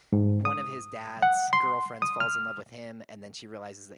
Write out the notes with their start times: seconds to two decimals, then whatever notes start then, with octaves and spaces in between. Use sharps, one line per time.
0.13 G#2
0.45 D#6
1.22 F#5
1.53 C6
2.02 D#6
2.20 F6